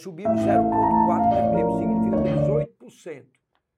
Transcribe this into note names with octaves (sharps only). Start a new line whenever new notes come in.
A2 E5
A1
F5
A3
A1 A5
A#5
A2
A5
A1
A1 F5
A2 D5
C#5
F3 A#4
A1
A3
A2
D2 C#5
D3
D5